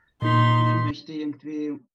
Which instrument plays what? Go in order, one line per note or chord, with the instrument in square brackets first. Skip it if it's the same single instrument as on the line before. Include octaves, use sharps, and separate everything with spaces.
[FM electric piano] A#2 B6 [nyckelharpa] D#4 C6